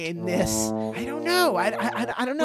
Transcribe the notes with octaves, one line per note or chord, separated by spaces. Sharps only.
A2
A#2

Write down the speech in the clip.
in this? I don't know. I, I, I, don't know.